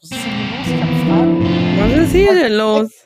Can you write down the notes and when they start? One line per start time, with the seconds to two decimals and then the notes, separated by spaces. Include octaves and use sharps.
0.12 A#3 C4
0.66 D#3 E3 B3
1.06 F3 D4 E4
1.41 F2 A2 F4
1.83 G#1 D4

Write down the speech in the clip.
Was ist denn hier los? Ich habe Fragen. Was ist hier denn los?